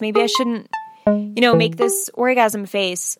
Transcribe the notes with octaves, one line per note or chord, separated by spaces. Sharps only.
G#4
C6
A5
G#3
E3
G4